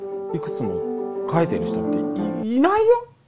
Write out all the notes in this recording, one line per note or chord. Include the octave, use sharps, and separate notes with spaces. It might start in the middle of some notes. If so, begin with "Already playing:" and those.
Already playing: G3
G3
A4
G3
A4
B3
G3
G3
F3
A3
A2
D4
A2
F3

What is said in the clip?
いくつも書いてる人っていいないよ